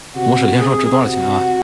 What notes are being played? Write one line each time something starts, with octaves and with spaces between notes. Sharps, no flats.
C3 F#4
G#4
F#4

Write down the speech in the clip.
我首先说值多少钱啊？